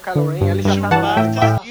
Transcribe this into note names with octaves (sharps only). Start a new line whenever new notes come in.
D3
G2
G2
E3 F#5 A5
A2 E5 G5
A2 E5 G5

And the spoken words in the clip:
Kylo Ren, ele já tá no andar de Chewbacca baixo.